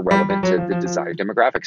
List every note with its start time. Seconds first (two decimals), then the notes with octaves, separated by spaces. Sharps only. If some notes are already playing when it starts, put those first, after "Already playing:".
0.11 G3
0.30 G3
0.43 F#3
0.58 F3
0.71 F3
0.86 F3